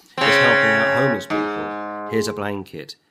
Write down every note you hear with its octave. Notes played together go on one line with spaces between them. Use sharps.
C#3 C4
G#2